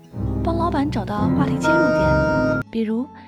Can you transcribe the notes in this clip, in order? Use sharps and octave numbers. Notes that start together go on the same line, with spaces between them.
C2 G#2
B1
F#1 F2 D3
F#1 E3 D#4 A#4
C#2 F#2 C3
A1 F2 D3